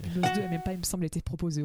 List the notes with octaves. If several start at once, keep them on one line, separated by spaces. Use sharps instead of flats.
F#4 F#5